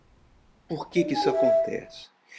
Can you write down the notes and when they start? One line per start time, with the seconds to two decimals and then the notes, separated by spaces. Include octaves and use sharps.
0.96 D5
1.05 D#4
1.14 G#5
1.23 G4
1.33 E5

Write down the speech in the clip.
Por que, que isso acontece?